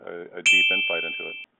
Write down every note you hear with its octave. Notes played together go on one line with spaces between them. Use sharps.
D7 E7 G7